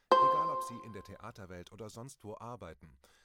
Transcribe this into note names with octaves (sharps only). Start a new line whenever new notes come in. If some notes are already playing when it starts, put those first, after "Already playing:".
C5